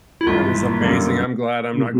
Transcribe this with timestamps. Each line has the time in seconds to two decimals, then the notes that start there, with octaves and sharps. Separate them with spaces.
0.21 E4
0.26 G#1 G2 E3 F4
0.80 F#2 D3 G3 A#3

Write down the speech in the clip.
That is amazing. I'm glad I'm not mm-hmm.